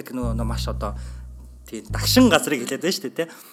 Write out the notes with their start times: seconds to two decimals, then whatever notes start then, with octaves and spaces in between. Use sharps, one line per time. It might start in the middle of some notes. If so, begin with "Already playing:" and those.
0.23 B1
1.90 G#1